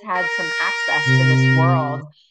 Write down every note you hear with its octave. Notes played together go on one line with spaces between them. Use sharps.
A#4
C3